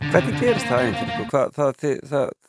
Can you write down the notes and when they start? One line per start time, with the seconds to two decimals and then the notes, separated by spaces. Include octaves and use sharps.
0.02 D3
0.17 C3
0.32 D3
0.47 A#3
0.57 C4
0.62 A#3
0.77 C4
0.93 A#3
1.08 A#3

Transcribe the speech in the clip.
Hvernig gerist það eintir? Sko? Það,